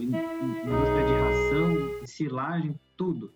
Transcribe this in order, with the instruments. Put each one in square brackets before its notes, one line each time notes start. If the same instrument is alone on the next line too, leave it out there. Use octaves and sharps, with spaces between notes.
[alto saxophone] E4
[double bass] B1 D#4 [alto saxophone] G#4